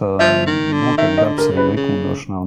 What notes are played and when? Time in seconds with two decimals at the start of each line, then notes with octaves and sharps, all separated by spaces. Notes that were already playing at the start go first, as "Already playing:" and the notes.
0.19 F3 E5
0.46 D#3
0.73 D3
0.98 D#3 E5
1.18 D#5
1.25 D3
1.38 A#4
1.51 C#3
1.57 B4
1.77 C#3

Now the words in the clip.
uh, notiek darbs arī likumdošanā